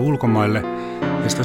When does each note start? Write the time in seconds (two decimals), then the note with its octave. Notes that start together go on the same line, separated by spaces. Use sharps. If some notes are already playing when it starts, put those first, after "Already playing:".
Already playing: B2 F#3 B4
0.26 B2 F#3 G#4
0.64 F4
1.02 F2 C#3 F3 D4